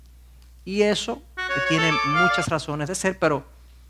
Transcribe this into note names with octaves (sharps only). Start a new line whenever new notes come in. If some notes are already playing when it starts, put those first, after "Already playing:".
F#4
C#5
C#5
A4
D6
F5
D5